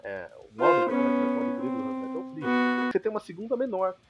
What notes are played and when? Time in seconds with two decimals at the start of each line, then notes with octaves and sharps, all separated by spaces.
0.61 F4 C5
0.90 B3 C#4
1.57 C4
2.43 B3 F#4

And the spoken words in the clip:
É, o modo do heavy metal, o modo grego do heavy metal é o frígio. Você tem uma segunda menor.